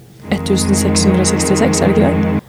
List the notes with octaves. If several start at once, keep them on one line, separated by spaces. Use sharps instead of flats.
F2 D#3 G#3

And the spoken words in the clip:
1666, er det ikke det?